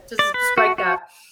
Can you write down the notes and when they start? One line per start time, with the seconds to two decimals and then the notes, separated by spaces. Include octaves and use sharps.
0.19 D5
0.34 B4
0.58 F#4
0.78 F#4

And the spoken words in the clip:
Just strike that.